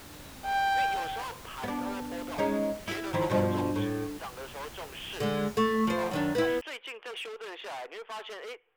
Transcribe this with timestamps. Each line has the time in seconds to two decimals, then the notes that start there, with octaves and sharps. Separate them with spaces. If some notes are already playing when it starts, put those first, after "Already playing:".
0.46 G5
1.63 B3 D4
2.38 G#3 C#4 D#4
2.88 E4 E5
3.13 D#3 F3 E4
3.30 G2 B2 F3
3.76 A2
5.20 D3 G#3
5.57 A3
5.87 F3 C5
6.11 F#2 D#3 D4
6.35 B3 E4